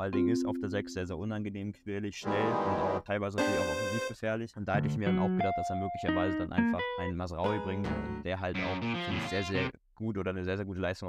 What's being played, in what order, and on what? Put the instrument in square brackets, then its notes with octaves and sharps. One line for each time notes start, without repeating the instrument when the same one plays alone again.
[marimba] C4 F4
[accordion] G2 B2 D#3 E3 G3 G#3
[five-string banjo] B3 D4 G4 [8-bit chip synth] C5
[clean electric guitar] D2
F#3
F5
D#4
A#3
B4
[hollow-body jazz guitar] G#3 B4 [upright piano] G#5 A#5
[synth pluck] G#1 D2 [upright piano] A2 F#3
[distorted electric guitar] F#2
A#2
F3
E2 A2
F4
C3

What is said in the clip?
allen Dingen ist auf der 6, sehr, sehr unangenehm, quirlig, schnell und auch teilweise natürlich auch offensiv gefährlich. Und da hätte ich mir dann auch gedacht, dass er möglicherweise dann einfach einen Masraui bringt, der halt auch finde ich, sehr, sehr gut oder eine sehr, sehr gute Leistung